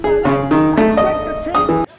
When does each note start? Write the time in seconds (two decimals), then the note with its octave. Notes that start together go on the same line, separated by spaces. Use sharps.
0.04 G#4
0.25 C#3
0.51 D#3
0.77 A3
0.97 D#5
1.55 D#6
1.69 E3